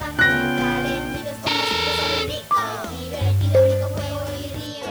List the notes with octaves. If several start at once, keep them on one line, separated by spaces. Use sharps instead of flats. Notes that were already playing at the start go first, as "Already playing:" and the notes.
C#3 B3 F4 G5 F#6 A#6
A4 A#4
D6
G2
C5